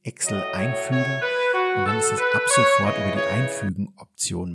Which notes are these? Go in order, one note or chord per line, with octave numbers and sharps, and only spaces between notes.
A2 F#3 D#5
C#5
C#5
B4
F#4
A4
B4
C#5
C#3 E3 D#5
C#5